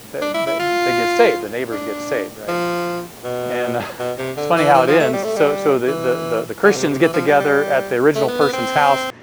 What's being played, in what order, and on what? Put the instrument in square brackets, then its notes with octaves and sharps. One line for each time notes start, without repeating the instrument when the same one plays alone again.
[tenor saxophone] D4
E4
E4
F4
D4
F3
B2
B2
C3
D3
E3
E3
F3
A3
G3
A3
G3
E3
D3
C3
C3
E3
F3
G3
G3
A3
B3
B3
C4